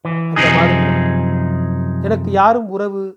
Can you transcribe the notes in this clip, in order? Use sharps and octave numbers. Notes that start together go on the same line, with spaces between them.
E3
F#2 C3 F3 D#4 G#4